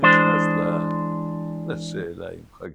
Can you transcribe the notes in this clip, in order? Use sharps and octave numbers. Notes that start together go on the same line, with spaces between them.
E3 G#3 D4 C5